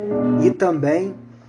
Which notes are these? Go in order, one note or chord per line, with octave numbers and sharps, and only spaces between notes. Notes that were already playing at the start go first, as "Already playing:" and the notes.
Already playing: G#3
B2 D4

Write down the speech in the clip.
e também